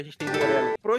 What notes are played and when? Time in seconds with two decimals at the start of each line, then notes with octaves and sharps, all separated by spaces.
0.20 D4
0.27 G4
0.34 A4
0.41 E4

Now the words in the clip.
a gente tem do Orelo pro